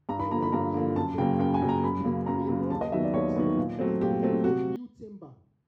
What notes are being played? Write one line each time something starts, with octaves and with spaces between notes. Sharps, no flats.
G2 A#5
B5
D3 F3 A#3 A#5
B5
G2 A#5
D3 F3 A#3
F#2 A5
C#3 F#3 A#3 G5
F#2 G5
G#5
C#3 F#3 A#3
A#5
F#2 B5
C#3 F#3 A#3
F#2 A#5
C#3 F#3 A#3
D#2 A5
D#5
D#3 F#3 B3 E5
D5
D#2 C#5
D#3 F#3 B3
A#2
F#3 A3 C4
A#2 G4
F#3 A3 C4
C3 F#4